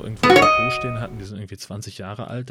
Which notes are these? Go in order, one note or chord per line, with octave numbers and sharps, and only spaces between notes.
B3
F#4
C#5
D#5